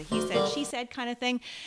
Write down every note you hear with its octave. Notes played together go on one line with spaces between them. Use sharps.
D2 C6
D3 G3 A#3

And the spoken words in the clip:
a he said, she said kind of thing,